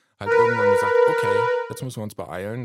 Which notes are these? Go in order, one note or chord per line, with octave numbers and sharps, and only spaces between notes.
A#4 B4